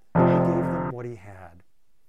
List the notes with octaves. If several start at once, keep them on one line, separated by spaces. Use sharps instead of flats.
F1 F2 C3 F3